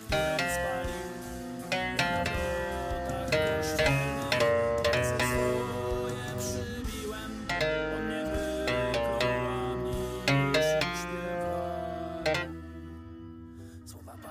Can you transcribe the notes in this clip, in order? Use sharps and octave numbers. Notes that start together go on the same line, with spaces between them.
D#3
F3
F#3
F3
F3
D#3
D#3
C#3
B2
A#2
A#2
B2
B2
F3
D#3
B2
A#2
B2
C#3
D#3
F3
D#3
F3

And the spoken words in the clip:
które on spalił. Ja na wrotach kościelnych tezy swoje przybiłem. On nie wykluł, Słowa